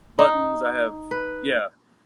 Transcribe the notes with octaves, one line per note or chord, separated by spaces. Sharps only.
D#4
B4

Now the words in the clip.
buttons. I have yeah,